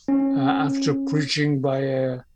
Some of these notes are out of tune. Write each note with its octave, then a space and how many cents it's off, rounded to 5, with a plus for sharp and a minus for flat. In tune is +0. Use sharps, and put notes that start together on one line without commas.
C#4 -20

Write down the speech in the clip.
uh, after preaching by a